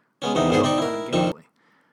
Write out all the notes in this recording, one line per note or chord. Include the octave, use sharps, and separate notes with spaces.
G#3 B3 C#4
E2 C3 B3 D#4
C2 G#2 D#3 B3 G#4 C5
C4 D#4 D5 C#6
E4 A#4
A#1 F2 D#3 C4 C#6